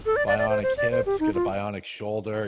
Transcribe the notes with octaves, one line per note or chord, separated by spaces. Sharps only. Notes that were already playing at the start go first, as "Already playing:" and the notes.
A4
D5
D5
D5
C5
C5
D5
C5
G4
D#4
F4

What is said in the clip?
bionic hips, get a bionic shoulder.